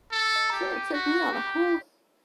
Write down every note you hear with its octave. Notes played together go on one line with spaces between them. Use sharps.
A4
G4
F#4
G4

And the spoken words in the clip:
She done took me on a whole.